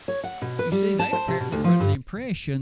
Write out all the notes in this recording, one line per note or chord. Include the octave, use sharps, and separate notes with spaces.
C#5
F#5
B2
B4
G3
A5
C5
C3
B2
D2
F3
G2